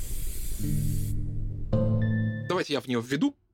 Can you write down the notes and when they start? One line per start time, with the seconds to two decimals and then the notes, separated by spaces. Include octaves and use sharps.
0.59 G#2 D3
1.73 A2 D3 E3 C5
2.02 A6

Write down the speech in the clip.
Давайте я в нее введу,